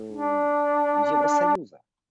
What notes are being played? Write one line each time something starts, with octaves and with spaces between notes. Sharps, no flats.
D4